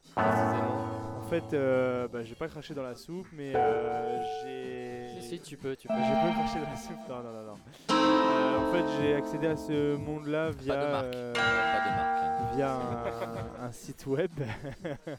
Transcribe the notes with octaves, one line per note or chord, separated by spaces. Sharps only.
F#2 A2 A3 B3
A4 F#5
A3 A#3 E5 G5
A3 C4 D#4 E4
A#3 E4 G5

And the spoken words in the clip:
précisément? En fait, euh, bah, j'ai pas craché dans la soupe mais euh, j'ai Si, si, tu peux, tu peux. J'ai peu craché dans la soupe. Non, non, non, non. Euh, en fait, j'ai accédé à ce monde-là via, Pas de marque. euh, pas de marque. hein. via un, un site web,